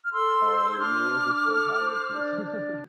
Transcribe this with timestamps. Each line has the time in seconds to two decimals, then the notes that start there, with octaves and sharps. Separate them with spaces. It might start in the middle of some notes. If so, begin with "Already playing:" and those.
0.04 F6
0.12 A4 C6 E6
0.45 C5
0.74 G#6
0.78 D4 D6 F6
1.12 D4
1.45 A4
1.78 C5
2.11 D4
2.44 D4